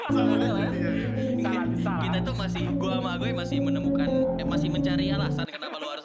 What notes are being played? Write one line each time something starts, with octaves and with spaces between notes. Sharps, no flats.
A2 C#4
A#1
C#4
C4
A2
C#4
A2 B3
C4
A2 B3
A#1
A#1
A#1
A#1 D4
C#4
C4
A#1 B3
A#2 C4
A#1 C#4
F1 C#4
C4
F1
D#2 C#4
D4
F1 C#4
D3
C4
B3